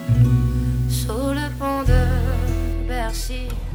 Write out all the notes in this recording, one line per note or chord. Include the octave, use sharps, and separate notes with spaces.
B1 A#2